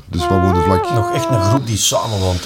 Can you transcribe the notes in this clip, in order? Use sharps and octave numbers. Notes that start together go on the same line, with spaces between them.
F4
A4
F4
E4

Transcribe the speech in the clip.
Dus we woonden vlak. Nog echt een groep die samen woont.